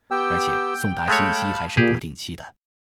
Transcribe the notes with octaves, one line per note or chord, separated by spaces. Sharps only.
B3 G4 G5 E6
G#3 A3 C#5 F5 A5 B5
A#2 G4 G#4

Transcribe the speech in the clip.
而且送达信息还是不定期的。